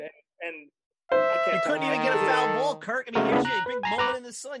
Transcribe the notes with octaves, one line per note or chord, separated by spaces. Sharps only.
C5 E5
D#3
A4
C#3 G#3 A3 F#4 A#4
C#3 A#3 B3 D4 E4
A#5 F#6
B4
G#5 A#5 C7
B4 A#5 D6 F#6